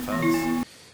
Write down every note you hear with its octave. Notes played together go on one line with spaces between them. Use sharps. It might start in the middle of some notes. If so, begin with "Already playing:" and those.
Already playing: B3
E3
E4
B3